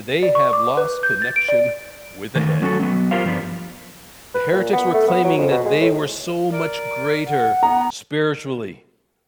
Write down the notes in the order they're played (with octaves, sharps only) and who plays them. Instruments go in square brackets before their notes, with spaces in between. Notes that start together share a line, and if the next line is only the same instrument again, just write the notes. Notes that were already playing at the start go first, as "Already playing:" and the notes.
[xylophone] D5
C#6
D6
B4
G6
A6
D7
D5
[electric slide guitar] D#3 A3
F#3 C#4 F#4 A4
F#3 B3
F4 G4 A#4 C5 F5
G2 F3 B3 D4
[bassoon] B4
A#2
B3
A3
B3
F#3
F2
B2
G#3
A2
[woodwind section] A#4 D5
[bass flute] F#5
[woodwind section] B3 [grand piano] A#5